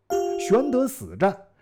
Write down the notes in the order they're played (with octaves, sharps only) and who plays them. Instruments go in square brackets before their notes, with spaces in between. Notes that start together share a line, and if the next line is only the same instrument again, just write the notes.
[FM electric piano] F4 G4 F5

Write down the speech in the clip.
玄德死战。